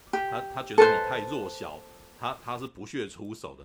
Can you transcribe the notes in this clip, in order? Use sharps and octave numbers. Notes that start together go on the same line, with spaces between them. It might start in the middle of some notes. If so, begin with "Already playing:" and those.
G4
A4 B4 C5